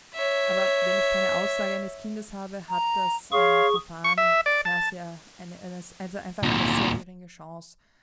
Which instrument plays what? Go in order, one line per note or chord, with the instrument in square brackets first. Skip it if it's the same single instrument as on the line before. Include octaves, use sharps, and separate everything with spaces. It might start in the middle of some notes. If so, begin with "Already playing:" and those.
[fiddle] C#5 E5
[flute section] A#5
[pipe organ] G#4 C#6 [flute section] C#5 F5 C6
[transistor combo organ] C#6
E5
D5
A5
[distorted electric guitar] D2 A#2